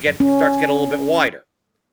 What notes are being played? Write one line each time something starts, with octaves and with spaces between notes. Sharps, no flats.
C#4